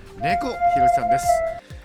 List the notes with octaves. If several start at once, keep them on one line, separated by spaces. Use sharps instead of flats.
F5
F5
E5